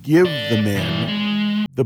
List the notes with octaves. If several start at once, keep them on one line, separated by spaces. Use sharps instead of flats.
D3 D5
B2 E3
G#3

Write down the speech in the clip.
give the man the